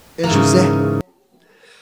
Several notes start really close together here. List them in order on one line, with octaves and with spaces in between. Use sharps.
A#3 E3 G#2 C#3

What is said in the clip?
é José.